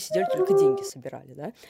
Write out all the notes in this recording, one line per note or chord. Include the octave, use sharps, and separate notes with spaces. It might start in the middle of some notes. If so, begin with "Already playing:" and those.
D#5
F5
C5
F#4
G4